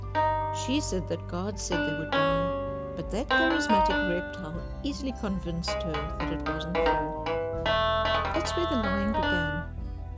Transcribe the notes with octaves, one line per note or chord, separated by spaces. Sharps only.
D#4
D4
C#4
C4
D4
D#4
D4
G#3
G#3
D3
D#3
E3
D#3
E3
A3
A3
G#3
G3
G#3
A3
C#4
D#4
D4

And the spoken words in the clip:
She said that God said they would die, but that charismatic reptile easily convinced her that it wasn't true. That's where the lying began.